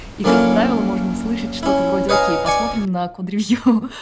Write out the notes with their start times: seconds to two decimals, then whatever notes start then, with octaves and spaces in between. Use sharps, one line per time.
0.24 D3 F#3 A#3 C#4 E4 F4
1.63 C#4 E4
2.09 B4 C#5 D#5 F5 G#5 A#5
2.46 D5 G#5 C#6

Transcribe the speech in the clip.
и, как правило, можно услышать что-то вроде «Окей, посмотрим на code review».